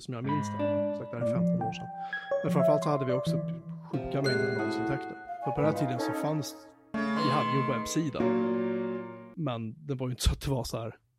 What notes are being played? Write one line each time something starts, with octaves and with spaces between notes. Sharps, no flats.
G#2 B5
D4
D5
F3
G5
G#6
C#5
F3
E5
C6
D5
E3
C3 F3
E2 G#3 G4 G#4 F6 F#6 C7
A2 E4 F#4 A5 D#6
F5
D5 G#5 C#6
B4 F#5
D#4 F4
C#4 D#4 A4
C#3 A3
D#3 B4 C6
A#2 F#3 A#3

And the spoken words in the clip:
som jag minns det i alla fall. Sagt det här är Mm. 15 år sedan. Men framförallt så hade vi också sjuka mängder annonsintäkter. För på den här Mm. tiden så fanns, vi hade ju en webbsida. Men det var ju inte så att det var så här,